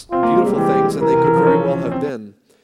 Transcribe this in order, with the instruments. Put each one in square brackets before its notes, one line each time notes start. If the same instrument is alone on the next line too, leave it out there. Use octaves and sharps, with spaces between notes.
[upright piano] C4 [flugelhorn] F4
[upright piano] A#3
G#3
G3
[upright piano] E3 [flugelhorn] G4
[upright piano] E3 [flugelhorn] A#4
[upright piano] C3
E3
F3
C#4
C4